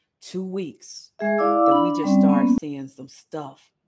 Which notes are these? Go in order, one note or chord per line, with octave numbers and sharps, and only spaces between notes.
G#3 G#4 E5
E4 D5 F5 D6 E6
D4 B5
G3 C4 C#4 D5
A#3 B3 C#4